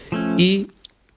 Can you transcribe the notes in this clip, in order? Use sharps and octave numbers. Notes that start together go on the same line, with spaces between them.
F3 A3 C#4